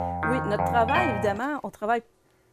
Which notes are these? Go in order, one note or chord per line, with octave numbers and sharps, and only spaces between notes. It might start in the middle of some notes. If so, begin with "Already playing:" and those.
Already playing: F2
D#3
F2
G#5
A#2 D#5 G5